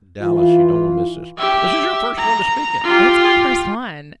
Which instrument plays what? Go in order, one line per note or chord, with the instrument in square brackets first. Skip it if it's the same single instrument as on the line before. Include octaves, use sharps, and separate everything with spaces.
[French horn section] E3 F4
[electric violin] G4 E5
A#5
F4 G4